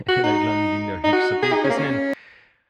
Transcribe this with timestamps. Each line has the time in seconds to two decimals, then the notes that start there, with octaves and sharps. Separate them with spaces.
0.08 F#4
0.23 D#4
1.04 D#4
1.12 F#4
1.43 G#4
1.53 D#4
1.64 C#4
1.70 A#3
1.77 C#4